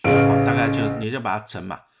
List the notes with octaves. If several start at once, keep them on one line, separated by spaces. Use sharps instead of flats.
A1 C#3 F5 D7